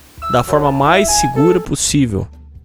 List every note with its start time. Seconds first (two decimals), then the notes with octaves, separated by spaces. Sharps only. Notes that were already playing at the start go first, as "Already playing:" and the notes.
0.23 E6
0.48 F#2
0.66 A5
0.86 E4
1.09 G#5
1.37 A4